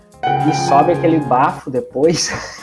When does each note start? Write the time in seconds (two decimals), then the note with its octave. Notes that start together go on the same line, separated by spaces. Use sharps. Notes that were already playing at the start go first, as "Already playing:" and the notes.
0.23 F#5
0.27 C#3 G5
0.48 G5
0.58 F3
0.68 G#5
0.90 C#3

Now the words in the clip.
e sobe aquele bafo depois.